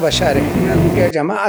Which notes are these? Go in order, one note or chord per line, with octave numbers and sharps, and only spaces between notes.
B1
G#1 E2 A#3 D4
A#1 E2 F#3
F#1 E3
D1 A1 A2 D4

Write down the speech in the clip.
بشارك فيها أقول يا جماعة